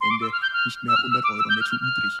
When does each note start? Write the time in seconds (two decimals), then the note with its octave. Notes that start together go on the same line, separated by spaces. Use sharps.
0.01 C6
0.11 D6
0.22 E6
0.32 F6
0.42 G6
0.53 F6
0.88 E6
0.96 F6
1.11 E6
1.24 D6
1.39 E6
1.49 G6
1.61 F6
1.71 F6
1.82 F6